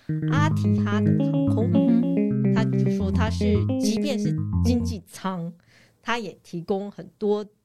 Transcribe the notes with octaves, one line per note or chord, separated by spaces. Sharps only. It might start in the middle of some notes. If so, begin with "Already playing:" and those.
D#3
D#3
G#2
G#2
G#3
G#2
G#3
D#3
C#4
C#4
G#2
F3
C#4
F3
C#4
G#3
C3
G3
C3
G3
G3
F2
F2
F2
G#3
G#2
C4
G#3
G#3
G#3
D#3
G#2
F2
A#3
F2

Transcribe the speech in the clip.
阿提哈德航空。嗯哼，他就说他是，即便是经济舱，他也提供很多。